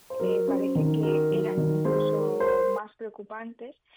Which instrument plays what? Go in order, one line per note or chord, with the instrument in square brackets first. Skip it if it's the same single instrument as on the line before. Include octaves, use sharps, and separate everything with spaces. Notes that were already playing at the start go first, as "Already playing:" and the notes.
[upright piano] C5
[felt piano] F#3 [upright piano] A#4
[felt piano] C#4 [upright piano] C5
[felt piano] D#3 [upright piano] A#4
[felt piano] F#4 [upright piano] A#4
[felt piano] F#3
D#3
[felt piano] G#3 [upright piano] C5
[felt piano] A#4
[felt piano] A#4 [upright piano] C5